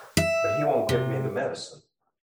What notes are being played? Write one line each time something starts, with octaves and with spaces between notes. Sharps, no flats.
E5
C3